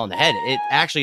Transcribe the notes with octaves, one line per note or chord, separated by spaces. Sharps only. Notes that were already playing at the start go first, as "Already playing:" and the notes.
A#5
G#5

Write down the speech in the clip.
on the head it actually